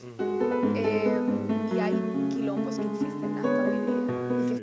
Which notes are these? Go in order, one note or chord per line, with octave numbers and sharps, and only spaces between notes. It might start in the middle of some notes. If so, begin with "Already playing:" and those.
G#3 F#4
B3 A4
B4
G#2
G#3 A4
B3
G#2
A3
F#3
A3
C#3
C#3
A3
G#3
D3
G#3
B3 C#5
G#3
B3
B2
B3